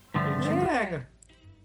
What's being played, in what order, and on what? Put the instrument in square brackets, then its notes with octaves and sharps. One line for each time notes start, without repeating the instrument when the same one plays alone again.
[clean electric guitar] G2 D3 F3 A3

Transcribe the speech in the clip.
a gente É. entrega.